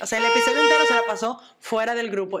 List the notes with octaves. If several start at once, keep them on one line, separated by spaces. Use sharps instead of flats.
A#4
A#4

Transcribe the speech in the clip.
O sea, el episodio entero se la pasó fuera del grupo.